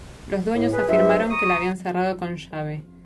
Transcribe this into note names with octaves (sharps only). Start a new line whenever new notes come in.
A2
G#4 B4
G2 F#3 F4 C5 E5
A#5 C#6 D#6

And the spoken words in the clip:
Los dueños afirmaron que la habían cerrado con llave